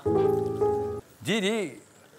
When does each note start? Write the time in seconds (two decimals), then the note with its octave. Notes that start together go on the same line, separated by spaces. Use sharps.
0.06 A2 E3 A3 G#4
0.15 G4
0.24 G#4
0.61 G#4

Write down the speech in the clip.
جی جی۔